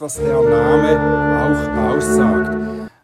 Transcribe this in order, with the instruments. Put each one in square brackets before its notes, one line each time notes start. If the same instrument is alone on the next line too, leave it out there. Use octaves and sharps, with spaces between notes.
[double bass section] D2 [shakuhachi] A#4
[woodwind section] D4
[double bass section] D#2 A3 [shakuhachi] F#4